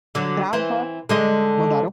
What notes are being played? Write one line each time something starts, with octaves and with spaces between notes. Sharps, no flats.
D3 F#3
E3 C4
D3 G#3 D#5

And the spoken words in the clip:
trava, mandaram